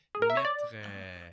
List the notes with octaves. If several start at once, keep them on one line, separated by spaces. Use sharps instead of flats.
G#4
A#4
E5
C#5
D5